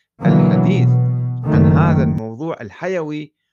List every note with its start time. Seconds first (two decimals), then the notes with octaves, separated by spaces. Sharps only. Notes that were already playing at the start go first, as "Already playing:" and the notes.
0.22 B2 D3 E3 F#3 A#3
0.71 B2
1.44 F#1 F#2 D#3 A3